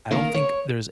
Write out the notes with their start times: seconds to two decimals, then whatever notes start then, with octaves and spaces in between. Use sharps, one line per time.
0.11 D#3 A#3 A#4
0.34 C#5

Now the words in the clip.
I don't think there's